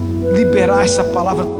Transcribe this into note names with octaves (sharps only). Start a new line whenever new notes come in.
B4